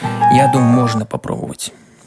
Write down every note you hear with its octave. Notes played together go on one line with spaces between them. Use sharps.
A#2 G3 B3 G5 A5
G#5 A#5
G5 A5
C#5 D#5
D5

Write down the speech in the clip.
Я думаю, можно попробовать.